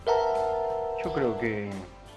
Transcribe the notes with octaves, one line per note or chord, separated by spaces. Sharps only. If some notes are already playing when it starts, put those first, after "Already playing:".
A#4 B4 E5 F#5 A5 A#5